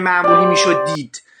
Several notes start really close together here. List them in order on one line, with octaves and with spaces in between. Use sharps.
D5 G4 C5